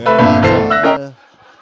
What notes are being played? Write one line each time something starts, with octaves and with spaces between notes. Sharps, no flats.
A3 B4 E5 B5
G1 F2 A#2 D4 E5 B5
E1 B1 E3 A4 C5 C7
A3
E5 E6 F#6 A#6
C#4 A#4 D#5 G5 A#5